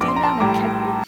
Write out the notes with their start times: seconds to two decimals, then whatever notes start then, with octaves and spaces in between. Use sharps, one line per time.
0.01 A#1 D6
0.08 C6
0.16 A#5
0.23 A5 C6
0.40 A2 G3 A#5 D6